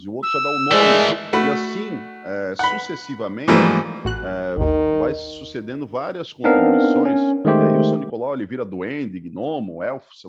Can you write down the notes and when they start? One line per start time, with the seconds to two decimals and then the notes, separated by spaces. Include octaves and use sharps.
0.22 E6
0.71 E3 G#3 A3 G#4 A#4 D5
1.33 A3 F#4 B5
2.59 F#5 B5
3.48 G#2 E3 F3 G3 A3 A#3
4.05 A1 F#4 F#6
4.57 A1 D#2 D#3
6.44 B3 C4 D4 D#4 A#4 F5
7.05 C#4
7.45 D#3 G#3 A3 G4 C5